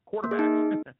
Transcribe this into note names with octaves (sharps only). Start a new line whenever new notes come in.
A#3
G#4
D#4